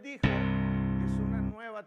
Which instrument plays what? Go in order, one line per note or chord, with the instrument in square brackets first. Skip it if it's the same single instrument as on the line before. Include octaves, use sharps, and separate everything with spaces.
[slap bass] C2 G2 C3